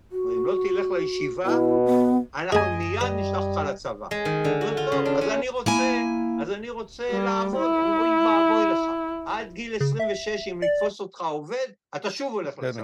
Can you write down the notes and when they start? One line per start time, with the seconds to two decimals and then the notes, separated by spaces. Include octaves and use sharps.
0.12 F#4
1.46 B2 E4
1.86 B3
2.52 F#2 A3 G#4 D#5 G#5
3.01 G3 B4
4.11 G#3
4.25 D#3
4.45 D3
4.61 F#4
4.77 F4
4.92 C#3
5.05 D4
5.21 C#4
5.66 A#3 E4 G#5
7.10 G3
7.57 E4
9.81 C#3
9.99 E5
10.62 D5